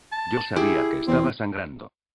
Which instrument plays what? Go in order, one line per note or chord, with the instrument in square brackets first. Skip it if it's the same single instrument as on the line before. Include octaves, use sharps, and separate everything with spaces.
[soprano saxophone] A5
[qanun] E4 [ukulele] G4 [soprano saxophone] G#4
[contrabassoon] E2 [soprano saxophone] C4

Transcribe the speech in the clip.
Yo sabía que estaba sangrando.